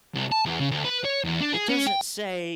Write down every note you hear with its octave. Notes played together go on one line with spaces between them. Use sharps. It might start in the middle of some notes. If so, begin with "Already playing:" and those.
C2
A5
E2
C#3
D2
B4
C#5
E2
D4
G#4
C#4
G5